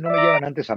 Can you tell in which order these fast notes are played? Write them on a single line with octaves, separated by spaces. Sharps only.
E5 D5 D6 A#5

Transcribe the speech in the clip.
no me llevan antes a